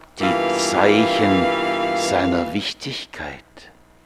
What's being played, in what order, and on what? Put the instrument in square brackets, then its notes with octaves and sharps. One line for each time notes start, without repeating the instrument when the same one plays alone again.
[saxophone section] G2 B2 E3 A#3 F4 F5